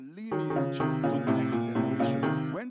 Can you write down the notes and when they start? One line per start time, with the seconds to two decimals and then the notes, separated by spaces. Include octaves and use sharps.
0.32 D#3 F#3
0.50 D#3
0.55 C#3 F3
0.80 C3 D#3
1.03 A#2 C#3
1.27 A2 C3
1.52 A#2
1.75 A2 C3
1.99 A#2 C#3
2.23 C3 D#3